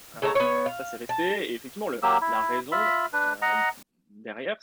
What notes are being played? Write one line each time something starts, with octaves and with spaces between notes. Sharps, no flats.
C#3 A4 C#5 A#5
B3 C#5
F5
A5
F#3 A#3 G4 E6
E4
F4 E5 B5
D4 B4
D#5 F#5 A#5